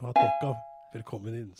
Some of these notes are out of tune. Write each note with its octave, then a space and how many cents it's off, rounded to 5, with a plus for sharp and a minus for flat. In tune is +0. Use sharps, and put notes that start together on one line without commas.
F5 -45 G#5 -10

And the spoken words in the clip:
hatt nok av. Velkommen inn,